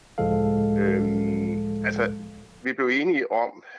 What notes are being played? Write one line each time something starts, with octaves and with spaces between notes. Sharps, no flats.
C#2 A2 F3 G#3 A4 F5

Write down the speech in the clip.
Øhm, altså, vi blev enige om,